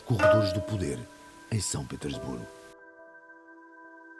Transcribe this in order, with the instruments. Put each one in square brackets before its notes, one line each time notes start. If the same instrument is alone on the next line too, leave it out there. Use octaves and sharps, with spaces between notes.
[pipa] D4 D#5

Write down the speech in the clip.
corredores do poder em São Petersburgo.